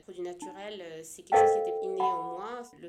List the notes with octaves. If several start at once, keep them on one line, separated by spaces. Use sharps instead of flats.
D#4
A4 A#4 C5 D#5 F5 G5
F#5 B5